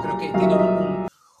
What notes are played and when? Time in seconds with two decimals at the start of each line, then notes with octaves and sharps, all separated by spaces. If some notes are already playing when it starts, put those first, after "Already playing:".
Already playing: C2 A#2 F#3 A#5
0.34 C2 A#2 F#3 F5
0.42 E5
0.51 D#5
0.59 E5